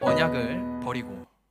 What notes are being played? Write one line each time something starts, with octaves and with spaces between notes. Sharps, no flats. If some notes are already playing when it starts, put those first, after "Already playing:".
C#5
E2 B2 B4 D#5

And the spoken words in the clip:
언약을 버리고